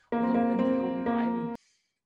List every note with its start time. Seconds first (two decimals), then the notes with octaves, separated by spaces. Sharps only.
0.12 A#3
0.23 C4
0.35 A#3
0.59 C4
1.06 A#3